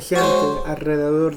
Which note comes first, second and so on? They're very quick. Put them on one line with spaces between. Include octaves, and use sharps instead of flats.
F#4 C#5 G#3 C5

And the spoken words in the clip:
gente alrededor